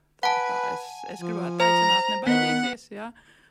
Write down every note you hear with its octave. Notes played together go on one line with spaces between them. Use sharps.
B4 F#5 G#5 A5
F3
C5 A#5
D#3 B3 F#5